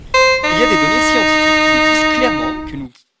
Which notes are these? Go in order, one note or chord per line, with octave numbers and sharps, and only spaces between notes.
C5
D#4